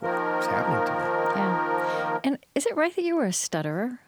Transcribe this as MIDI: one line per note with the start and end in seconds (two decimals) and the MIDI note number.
0.03 2.16 51
0.03 2.16 53
0.03 2.16 58
0.03 2.16 70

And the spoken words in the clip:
what was happening to me. Yeah. And is it right that you were a stutterer?